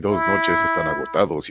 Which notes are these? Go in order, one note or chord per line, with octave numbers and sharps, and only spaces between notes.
E4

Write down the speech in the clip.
dos noches están agotados